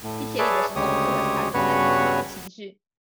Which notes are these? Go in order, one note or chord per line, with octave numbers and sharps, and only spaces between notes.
A2
G#4 B4 C#5 D5 E5 A5
D2 C#3 G#3 G4 C#5 D#6
G2 C#3 B3 F#4 B4 C#5